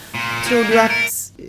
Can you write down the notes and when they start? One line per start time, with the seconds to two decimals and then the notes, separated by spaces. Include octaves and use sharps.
0.15 A#2
0.46 A#3
0.71 A3
0.90 A#4